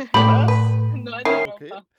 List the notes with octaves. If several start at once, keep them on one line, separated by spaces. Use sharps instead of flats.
A2 A3 G4 D5 B5
B4
D#3 C#4 E4 C7